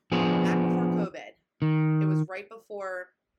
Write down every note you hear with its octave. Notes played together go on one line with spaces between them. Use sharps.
F3 B3 D4 G#4
D#3